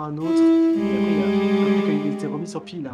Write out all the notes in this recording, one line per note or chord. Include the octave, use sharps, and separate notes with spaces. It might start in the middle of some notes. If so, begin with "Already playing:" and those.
E4
G3 G#3